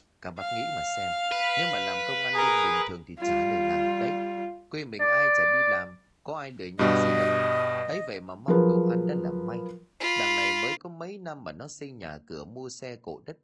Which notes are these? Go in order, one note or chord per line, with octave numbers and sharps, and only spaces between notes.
F5
B4
G#4 A#4 A#5
G3 F4
D5
G2 B2 G3 D#5
F3 F#3 G#4 A#4 B4
F4 B5